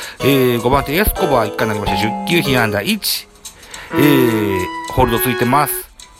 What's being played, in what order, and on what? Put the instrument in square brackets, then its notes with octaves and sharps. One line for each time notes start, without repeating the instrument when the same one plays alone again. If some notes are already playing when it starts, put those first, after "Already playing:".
[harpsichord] B3 D#4 C#5
[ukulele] F5
[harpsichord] B3 E4 [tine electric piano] A4 D5 G5
[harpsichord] C4 C5 [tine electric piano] A4 A5
[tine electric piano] G3 [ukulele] F5 G#5 A5
[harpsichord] G#4 C5 D5
[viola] E3 A#4
B5
F#4 G#5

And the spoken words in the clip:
えー、5番手、エスコバー1回投げまして、10球被安打1、えー、ホールドついてます。